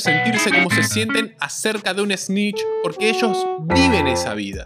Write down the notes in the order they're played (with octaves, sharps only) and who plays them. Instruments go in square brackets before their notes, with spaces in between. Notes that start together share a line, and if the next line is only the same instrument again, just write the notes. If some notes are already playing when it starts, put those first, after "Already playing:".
[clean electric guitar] B1 B4 F#5
D#4 E4 G#4
C#4 D#4 G4 C#5 F5
A2 G#3 A3 C4
G#2
C#4
[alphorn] A4
F#4
[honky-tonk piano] F2 B6 [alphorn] C4